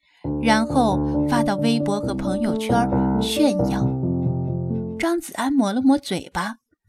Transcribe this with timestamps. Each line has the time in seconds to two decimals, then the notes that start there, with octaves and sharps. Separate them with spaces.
0.24 D2
0.47 D4
0.70 D2
0.91 D2
1.14 D3
1.36 D4
1.58 D3
1.80 D4
2.03 C2
2.25 D4
2.47 A3
2.69 C2
2.92 C2
3.14 A3
3.36 D4
3.59 C2
3.81 C3
4.03 F2
4.25 C3
4.48 F2
4.70 A3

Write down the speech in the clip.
然后发到微博和朋友圈炫耀。张子安抹了抹嘴巴，